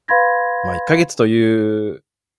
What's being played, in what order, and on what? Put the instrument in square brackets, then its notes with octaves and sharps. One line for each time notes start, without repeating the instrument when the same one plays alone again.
[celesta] B4 F5 B5 C6 G#6 A#6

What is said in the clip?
まあ1ヶ月という、